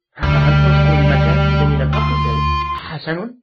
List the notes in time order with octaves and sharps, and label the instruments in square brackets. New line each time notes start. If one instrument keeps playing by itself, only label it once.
[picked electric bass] D2 [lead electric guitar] G3 D5
[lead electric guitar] F4 C6